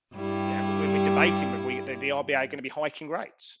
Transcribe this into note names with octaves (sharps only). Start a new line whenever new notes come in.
G2 G3 E4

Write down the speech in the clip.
yeah, we're, we're debating whether we the, the RBA are going to be hiking rates